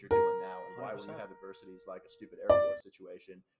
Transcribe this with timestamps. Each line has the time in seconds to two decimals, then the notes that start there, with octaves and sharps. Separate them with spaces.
0.11 A#4
2.50 D5